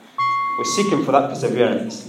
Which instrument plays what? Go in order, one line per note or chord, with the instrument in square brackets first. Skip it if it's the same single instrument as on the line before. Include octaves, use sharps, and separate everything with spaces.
[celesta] C#6 C7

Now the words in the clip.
We seek Him for that perseverance.